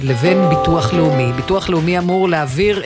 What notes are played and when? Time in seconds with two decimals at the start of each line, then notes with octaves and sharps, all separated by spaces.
0.09 C#4 B4 G#5
0.24 D3 C4 G4 A4
0.92 B3 C4 G4 C#5
1.11 E4 B4 D5
2.09 F5
2.28 D#5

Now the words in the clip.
לבין ביטוח לאומי. ביטוח לאומי אמור להעביר